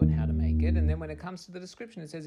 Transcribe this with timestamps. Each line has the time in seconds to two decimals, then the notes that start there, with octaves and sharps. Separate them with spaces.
0.01 D#2